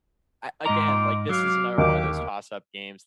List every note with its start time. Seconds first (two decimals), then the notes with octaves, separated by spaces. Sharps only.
0.66 G#2 C4 F4 D#5 A#5 D6
1.29 F#3 F5 D6
1.78 D#2 G4 D6